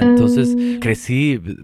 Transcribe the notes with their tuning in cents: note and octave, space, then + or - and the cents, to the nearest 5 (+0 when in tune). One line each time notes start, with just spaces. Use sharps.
B3 -30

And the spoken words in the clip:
Entonces crecí,